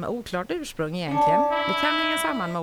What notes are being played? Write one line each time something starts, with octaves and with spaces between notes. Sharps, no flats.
C#4 D4
E4